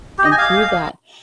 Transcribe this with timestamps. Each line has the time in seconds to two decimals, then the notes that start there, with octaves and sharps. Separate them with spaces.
0.18 G4
0.25 D#5
0.32 G#5
0.38 F5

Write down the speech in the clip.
and through that,